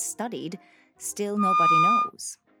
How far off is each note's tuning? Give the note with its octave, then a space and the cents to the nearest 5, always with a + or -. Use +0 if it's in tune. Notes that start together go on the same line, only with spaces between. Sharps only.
D#6 -45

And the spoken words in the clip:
studied, still nobody knows.